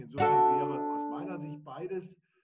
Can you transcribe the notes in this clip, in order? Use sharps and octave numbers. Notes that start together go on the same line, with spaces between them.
D4 F#4 A4